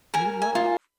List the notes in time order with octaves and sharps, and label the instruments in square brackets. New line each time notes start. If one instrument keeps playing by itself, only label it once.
[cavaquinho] A#4 G#5
G#5
F4